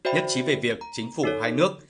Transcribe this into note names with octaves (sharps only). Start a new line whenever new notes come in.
F#4 C5 D5 E5 G5 B5
A#5
D#4 A4 C#5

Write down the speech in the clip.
nhất trí về việc chính phủ hai nước